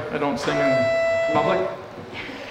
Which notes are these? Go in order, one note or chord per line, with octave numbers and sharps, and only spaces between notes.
E5